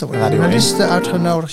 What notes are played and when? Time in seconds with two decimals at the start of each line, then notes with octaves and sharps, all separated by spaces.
0.14 G4
0.23 C3 F4
0.33 G4
0.43 F3 A#3 D4 A4
0.53 A#4
0.63 C3 G4
0.74 A4
0.84 F3 A#3 D4 A#4
0.94 A#4
1.04 A#2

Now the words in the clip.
Er worden journalisten uitgenodigd.